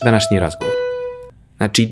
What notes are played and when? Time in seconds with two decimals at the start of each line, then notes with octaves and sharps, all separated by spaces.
0.01 E5
0.61 B4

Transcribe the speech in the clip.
današnji razgovor. Znači,